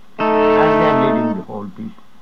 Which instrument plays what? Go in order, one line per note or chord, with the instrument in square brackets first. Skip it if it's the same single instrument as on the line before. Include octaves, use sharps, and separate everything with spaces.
[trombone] A3 [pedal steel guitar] D#4 A4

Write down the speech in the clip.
And they are leading the whole people.